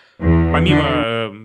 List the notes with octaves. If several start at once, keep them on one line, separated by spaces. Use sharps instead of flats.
E2
D3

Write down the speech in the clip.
помимо э,